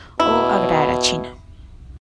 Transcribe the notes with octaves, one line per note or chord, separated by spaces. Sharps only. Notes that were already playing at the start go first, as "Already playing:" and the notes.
B2 E4